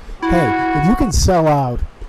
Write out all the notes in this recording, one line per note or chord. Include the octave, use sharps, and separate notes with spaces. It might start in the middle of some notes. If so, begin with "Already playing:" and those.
E4 F#4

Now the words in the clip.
Hey, if you can sell out